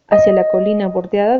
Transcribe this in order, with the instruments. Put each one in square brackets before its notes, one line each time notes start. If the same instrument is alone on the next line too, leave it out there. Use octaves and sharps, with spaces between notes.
[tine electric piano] D#5